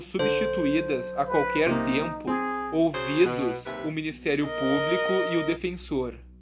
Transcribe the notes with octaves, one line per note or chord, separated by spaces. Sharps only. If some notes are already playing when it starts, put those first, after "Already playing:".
D3 C5
B4
C3 A#3 D#4
C4 G#4
C#3 F#3 G#4 C5
B2
D#2 C3 B4 E5
A#4 D#5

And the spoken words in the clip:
substituídas a qualquer tempo, ouvidos o Ministério Público e o defensor.